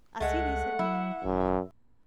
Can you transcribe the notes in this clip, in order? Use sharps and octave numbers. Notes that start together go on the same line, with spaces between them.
C#2 G#3 A3 F#5
F#3 E4
G#1 F#2